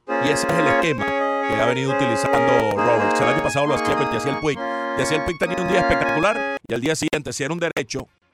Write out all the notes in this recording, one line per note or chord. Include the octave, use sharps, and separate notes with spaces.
A#3 C#4 F4 G#4 C5
C5
C#5
C5
C#4 G#4 C#5
D#5
C#5
A#4
C#4 G#4 C5
A#4
A#3 D#4 G#4 C5
C5
C#5
G#5
A#3 D#4 G#4 C6
C#6
C6
D#6
C#6
A#3 C#4 F4 C6
C#6
C#6
A#3 C#4 F4 D#6
F5
G#5
C#4 G#4